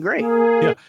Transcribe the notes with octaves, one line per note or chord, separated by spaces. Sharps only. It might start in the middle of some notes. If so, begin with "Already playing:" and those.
A#3 G#4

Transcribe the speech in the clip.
great. Yeah,